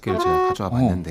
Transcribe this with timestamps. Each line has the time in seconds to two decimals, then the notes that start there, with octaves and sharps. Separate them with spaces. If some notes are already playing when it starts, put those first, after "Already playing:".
0.07 F#4
0.13 A3
0.18 F4
0.23 F#4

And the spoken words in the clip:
개를 제가 가져와 봤는데